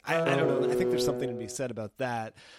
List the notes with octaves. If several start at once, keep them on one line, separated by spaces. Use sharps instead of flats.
E3
C#3
B2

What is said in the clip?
I, I don't know. I think there's something to be said about that,